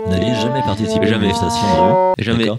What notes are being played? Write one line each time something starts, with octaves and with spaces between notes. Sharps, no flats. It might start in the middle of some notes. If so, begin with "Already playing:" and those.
Already playing: A3
D4
A3
A#3
F#3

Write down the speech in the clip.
Vous n'aviez jamais participé à une manifestation de rue Jamais.